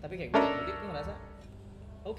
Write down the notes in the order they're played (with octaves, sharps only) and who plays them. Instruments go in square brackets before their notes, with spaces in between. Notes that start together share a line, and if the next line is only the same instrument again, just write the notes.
[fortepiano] C#4 D4 A4 A#4 E5 A#5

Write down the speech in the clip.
tapi kayak gue liat Mudit gue ngerasa oke